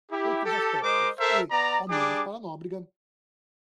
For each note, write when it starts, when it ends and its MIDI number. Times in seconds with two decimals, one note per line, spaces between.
0.10 0.44 64
0.10 0.44 67
0.45 0.79 67
0.45 0.79 69
0.82 1.10 56
0.82 1.10 70
0.82 1.10 72
0.82 1.10 75
0.82 1.10 86
1.19 1.39 69
1.19 1.39 70
1.19 1.39 72
1.19 1.39 76
1.50 1.79 59
1.50 1.79 74
1.50 1.79 82
1.89 2.23 55
1.89 2.23 62
1.89 2.23 68
1.89 2.23 86